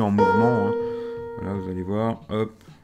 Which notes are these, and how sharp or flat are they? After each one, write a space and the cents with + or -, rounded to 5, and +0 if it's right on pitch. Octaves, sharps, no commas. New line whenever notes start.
B3 +0 A#4 +0